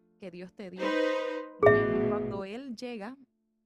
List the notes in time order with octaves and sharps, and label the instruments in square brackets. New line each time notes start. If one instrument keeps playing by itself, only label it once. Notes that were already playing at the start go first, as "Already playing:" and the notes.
[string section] D#4 B4 C5
[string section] A1 B2 [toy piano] G#4 E5